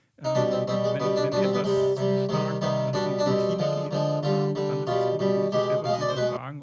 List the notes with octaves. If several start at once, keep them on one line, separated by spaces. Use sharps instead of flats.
D#4
B2 G3 D4
C4
B2 G3 C4
G#3
B2 G3 B3
D4
B2 G3 D4
C4
B3
C3 G3 G#3
C3 G3
C3 D#3 G3 G#3
C3 D#3 G3 B3
B2 G3 D4
D4
B2 G3 C4
D3 F3 G#3
D3 F3 G#3
D3 G3 F4
D3 G3
B2 G3 F4
B2 G3
B2 G#3 G4
B2 G#3 F5
D#5
D5
C5
B2 G#3 B4